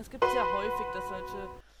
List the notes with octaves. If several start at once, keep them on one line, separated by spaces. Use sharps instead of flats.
F#4 B4 C6